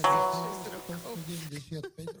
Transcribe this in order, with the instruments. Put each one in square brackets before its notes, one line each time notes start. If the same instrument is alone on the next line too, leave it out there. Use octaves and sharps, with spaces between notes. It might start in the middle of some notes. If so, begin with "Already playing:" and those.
[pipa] E3 F#3